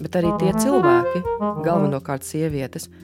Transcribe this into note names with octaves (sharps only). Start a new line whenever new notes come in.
G#3
E3
A3
F#4
F4
C5
A#4
G#3
D#3
G3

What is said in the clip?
bet arī tie cilvēki, galvenokārt sievietes,